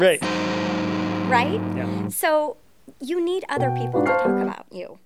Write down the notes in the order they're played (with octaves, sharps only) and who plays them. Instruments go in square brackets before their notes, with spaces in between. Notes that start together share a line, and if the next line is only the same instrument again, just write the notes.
[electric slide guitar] G#2 F#3 D#4 C5
[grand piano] B2 G5
G#2 D4 F4 F#4 B4
C5 F5 A5 C#6 F6 C7
G3 B3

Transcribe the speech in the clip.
Right. Right? Yeah. So you need other people to talk about you.